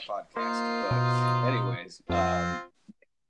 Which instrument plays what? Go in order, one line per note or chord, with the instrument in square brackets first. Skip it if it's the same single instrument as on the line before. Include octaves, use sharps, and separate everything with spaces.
[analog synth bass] A#3 [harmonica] D#4 F4 C5
[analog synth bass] B2
[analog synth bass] F2 [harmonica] C4 F4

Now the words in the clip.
podcast. But, anyways, um,